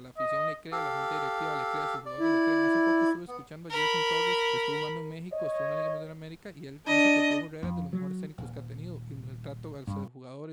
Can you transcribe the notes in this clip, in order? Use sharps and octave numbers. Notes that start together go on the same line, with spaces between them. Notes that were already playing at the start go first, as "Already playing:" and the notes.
D#5
G4 A4 F5
D5
E4
B3
A#4 B5
C#5 D#5
D4 D#5
F2
F#3
D#1
G2